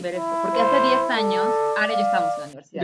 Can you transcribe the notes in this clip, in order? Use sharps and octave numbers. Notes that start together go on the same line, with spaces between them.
E4
C5
A4 D5
F5